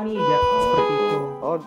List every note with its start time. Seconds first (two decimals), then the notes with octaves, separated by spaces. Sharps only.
0.17 B4
0.78 G#4